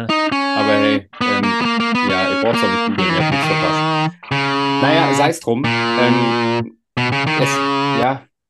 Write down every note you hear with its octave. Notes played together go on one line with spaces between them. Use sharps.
D#4
C#4
B3
A#3
B3
A#3
A#3
B3
C#4
A#3
F#3
E3
D#3
C#3
D#3
C#3
A#2
B2
C#3
D#3
C#3